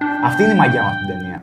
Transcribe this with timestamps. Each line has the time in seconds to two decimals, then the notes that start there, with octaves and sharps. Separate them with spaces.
0.01 D4 G5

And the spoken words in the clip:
Αυτή είναι η μαγιά με αυτήν την ταινία.